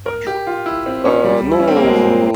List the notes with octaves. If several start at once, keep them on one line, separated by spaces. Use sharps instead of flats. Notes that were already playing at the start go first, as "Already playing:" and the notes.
A#4
G4
F4
E4
C4
C#4
G3
E4
C#4
C4
A#3
G#3
C4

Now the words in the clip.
парочку. Э, ну,